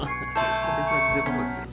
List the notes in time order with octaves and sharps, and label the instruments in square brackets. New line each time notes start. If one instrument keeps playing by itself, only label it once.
[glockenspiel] G#5 G#6 C7 [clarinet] C#6
[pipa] A3 A4 [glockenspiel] A5 C6 G6 [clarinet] C#6
[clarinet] G#5 [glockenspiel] A#5
[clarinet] C#6
[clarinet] B3 [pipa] C#4 [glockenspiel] F6 B6